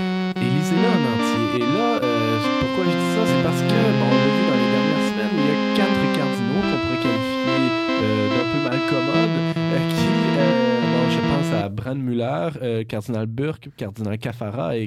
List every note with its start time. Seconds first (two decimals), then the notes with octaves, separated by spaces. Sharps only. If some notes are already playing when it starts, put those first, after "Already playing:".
Already playing: F#3
0.36 F#3
0.77 A#3
1.19 D4
1.61 D4
2.02 D4
2.44 C4
2.86 F3
3.28 C3
3.69 G#3
4.11 C4
4.53 G#3
4.96 G#3
5.37 C4
5.79 G3
6.21 G3
6.63 E4
7.04 C4
7.47 E4
7.88 C4
8.30 E4
8.72 E4
9.14 E3
9.56 E3
9.97 A#3
10.40 A#3
10.82 E3
11.23 E3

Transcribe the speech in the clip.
et lisez-le en entier. Et là, euh, pourquoi je dis ça, c'est parce que, bon, on l'a vu dans les dernières semaines, il y a quatre cardinaux qu'on pourrait qualifier euh, d'un peu malcommodes, euh, qui, euh, bon, je pense à Bran Muller, euh, cardinal Burke, cardinal Cafara et